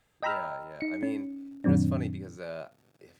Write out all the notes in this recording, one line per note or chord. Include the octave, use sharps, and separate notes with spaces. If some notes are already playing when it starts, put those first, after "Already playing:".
D#5 G5 A#5 B5 E6 F6
D#4 C#7
C#4
F#2 A#2 D#3 F#3 C4 D4